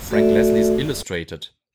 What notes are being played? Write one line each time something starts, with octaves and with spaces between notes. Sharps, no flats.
A3 F#4 A4 D5 E5